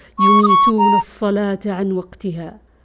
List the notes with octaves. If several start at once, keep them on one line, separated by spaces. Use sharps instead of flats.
C#6
D#6
C#6
A#5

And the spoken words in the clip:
يميتون الصلاة عن وقتها؟